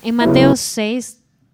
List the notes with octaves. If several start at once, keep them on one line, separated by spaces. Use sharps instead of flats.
C#3 F#3 B3 E4